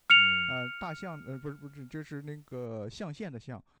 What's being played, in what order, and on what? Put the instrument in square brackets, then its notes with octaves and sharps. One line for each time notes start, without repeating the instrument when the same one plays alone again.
[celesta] F6 C#7 F7